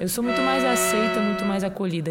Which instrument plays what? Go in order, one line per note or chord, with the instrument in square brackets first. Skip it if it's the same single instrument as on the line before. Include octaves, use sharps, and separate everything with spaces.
[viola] F#3 E5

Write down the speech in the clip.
Eu sou muito mais aceita, muito mais acolhida.